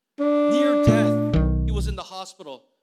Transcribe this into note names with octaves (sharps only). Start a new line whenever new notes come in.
D4
A#2 A3
B1 D#3